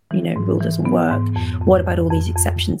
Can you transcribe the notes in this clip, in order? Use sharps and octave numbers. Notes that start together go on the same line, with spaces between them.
E3
G#2
E3
B3
G#2
F2
F2
F2
F2
F2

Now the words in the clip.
you know rule doesn't work? What about all these exceptions?